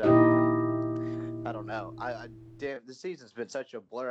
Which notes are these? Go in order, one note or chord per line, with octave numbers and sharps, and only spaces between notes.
A#2 D#4 E4 G4 D#5